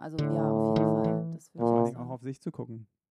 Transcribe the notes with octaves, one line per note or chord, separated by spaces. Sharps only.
A2 D3
D#3
E3
A#2